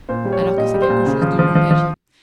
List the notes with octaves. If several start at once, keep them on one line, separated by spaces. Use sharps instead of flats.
A#2 C5
G3
C#5
G3
A#2 D#5
G3
C5
A#2
C#3
F3
F3
F3
F3